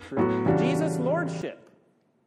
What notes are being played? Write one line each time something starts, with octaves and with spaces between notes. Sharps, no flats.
A2 F#3 B3 F#4
C#3 E3 G3 D4 F#4